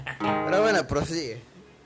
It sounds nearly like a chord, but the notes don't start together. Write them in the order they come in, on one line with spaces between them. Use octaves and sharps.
G#2 G#3 D#3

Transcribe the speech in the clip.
Pero bueno, prosigue.